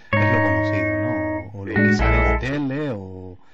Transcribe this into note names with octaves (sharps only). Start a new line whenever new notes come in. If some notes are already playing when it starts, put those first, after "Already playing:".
G#2 D#4 C#5
A2 G#3 D4 F#4
A#1 G#3 E4 A4